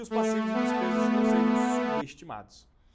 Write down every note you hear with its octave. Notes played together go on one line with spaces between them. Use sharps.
A3
B3